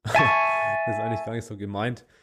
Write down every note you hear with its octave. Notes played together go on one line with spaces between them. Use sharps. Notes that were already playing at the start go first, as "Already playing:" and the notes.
E5 G#5 A5 C#6